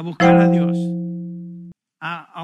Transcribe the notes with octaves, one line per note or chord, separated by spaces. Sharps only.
F3 E4 C5 F#5 G5